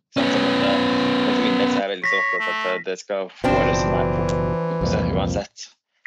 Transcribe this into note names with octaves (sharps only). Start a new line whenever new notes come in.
B3 C#4
C#5 A#6 B6
A3
F#1 B2 E3 F3 C4 D4
C2 F2 A#2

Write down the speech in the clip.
Sånn at, eh, men for min del så er jeg veldig sånn opptatt av at det skal håret som er fokuset uansett.